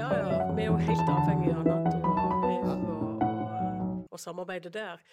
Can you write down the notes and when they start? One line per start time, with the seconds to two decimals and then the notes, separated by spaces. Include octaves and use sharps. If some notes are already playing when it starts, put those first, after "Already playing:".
Already playing: D3
0.11 F#2 D5
0.21 D5
0.30 F#2 E5
0.40 F#5
0.49 E1
0.69 E2
0.88 E2 A5
0.99 A5
1.07 D3 B5
1.17 A5
1.27 E2
1.47 E3
1.66 E3 E5
1.85 E2 F#5
2.04 B1 B5
2.17 A5
2.24 F#3
2.31 B5
2.43 B3 A5
2.62 B1
2.82 A2
3.01 A2
3.21 A2 F#5
3.40 A2
3.60 B1
3.80 B1